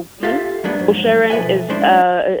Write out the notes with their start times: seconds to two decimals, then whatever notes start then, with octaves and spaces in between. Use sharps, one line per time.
0.23 F4 G4 A4 E5 F5
0.64 F#3 G#3 A#3 B3 D4
0.79 F2 G#2 F#3
1.30 B1 F3 A4 B4 E5 G#5
1.69 G#3 C#4 D4 E4 C5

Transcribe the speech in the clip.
woman, Sharon is uh,